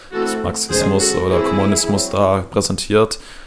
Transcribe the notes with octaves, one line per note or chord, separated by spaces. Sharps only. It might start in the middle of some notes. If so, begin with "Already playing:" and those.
E3 A3 C4 F#4 A4
D#3 G#3 C#4 G#4 C5
F#4 A4
E3 A3 C4 E4 G#4
F#3 C4